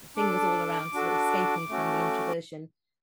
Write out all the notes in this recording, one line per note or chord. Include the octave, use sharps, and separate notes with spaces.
D4 A4 D6
D4 F#4 A4
A3 C#4 F#4 A4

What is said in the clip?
fingers all around sort of escaping from the introversion,